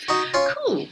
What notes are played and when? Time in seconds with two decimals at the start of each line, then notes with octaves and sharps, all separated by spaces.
0.08 D#4 F#4
0.34 C#4 F4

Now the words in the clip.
Cool.